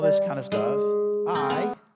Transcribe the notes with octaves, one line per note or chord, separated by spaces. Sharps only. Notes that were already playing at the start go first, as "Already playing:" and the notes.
Already playing: G3
G#3
C4
B3